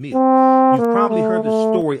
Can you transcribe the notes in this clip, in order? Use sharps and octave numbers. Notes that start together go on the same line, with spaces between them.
C4
A#3
A3
A3